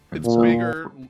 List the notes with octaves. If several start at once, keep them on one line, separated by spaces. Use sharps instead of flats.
A#2